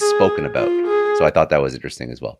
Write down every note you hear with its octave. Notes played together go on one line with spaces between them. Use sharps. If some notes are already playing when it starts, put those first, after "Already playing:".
Already playing: G#4
F4
G#4